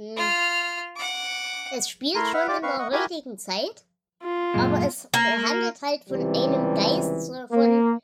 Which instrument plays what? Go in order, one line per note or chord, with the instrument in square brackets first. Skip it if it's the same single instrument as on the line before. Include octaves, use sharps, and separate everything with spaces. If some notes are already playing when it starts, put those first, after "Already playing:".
[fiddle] F4 F6
F#5 D6
[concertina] A3 E4 A#4 A#5 C6
B4 E5 F#5 F6
F4 G4 D5
C4 B4 F5 C#6
D#5 F#5 C#6
E4 F#4 G4 A#4 G#5 B5
[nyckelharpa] F4
[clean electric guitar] F#2 A#2 G#3
[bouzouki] A#3
[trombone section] C#2 C3 E3 G3
A#3